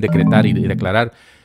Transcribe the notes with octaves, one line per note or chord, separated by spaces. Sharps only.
E3
C4
G#3
B2
A3